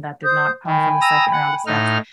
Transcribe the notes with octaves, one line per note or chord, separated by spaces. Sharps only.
C5 D#6 G6
D#3 G5 G#5 B5
A#5 D#6 E6
F#5
A2 D#4 F6